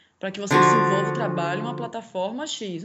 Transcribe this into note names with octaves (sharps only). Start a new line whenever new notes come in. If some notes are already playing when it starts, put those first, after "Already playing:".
D3 F3 F#4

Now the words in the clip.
para que você desenvolva o trabalho em uma plataforma X.